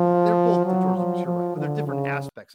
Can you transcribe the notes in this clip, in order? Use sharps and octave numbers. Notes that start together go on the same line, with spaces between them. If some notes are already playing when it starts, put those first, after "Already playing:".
Already playing: F3
F#3
F3
F3
D3
C#3